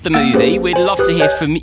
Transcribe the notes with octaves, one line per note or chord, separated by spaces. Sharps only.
A#3 F5 F#5 E6 A6 D7
A#3 C#4 G4 G#4 B4 C5
C5 G#5
G4 B4 D#6 F#6
C#5 D#5 G#5 F#6 G6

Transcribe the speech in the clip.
the movie, we'd love to hear from